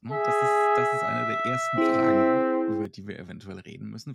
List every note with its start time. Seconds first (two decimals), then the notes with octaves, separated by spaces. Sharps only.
0.11 G#4 E5
1.78 C4 E4 G#4